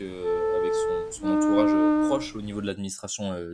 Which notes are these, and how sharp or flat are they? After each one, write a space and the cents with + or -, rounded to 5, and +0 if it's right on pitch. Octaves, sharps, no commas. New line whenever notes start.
A4 +0
D#4 -35